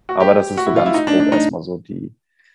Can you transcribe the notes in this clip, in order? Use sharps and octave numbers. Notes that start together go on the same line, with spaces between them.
F#4
G4
F#4
E4
F4
E4
D#4
D4
D4
D#4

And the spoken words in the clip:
Aber das ist so ganz grob erstmal so die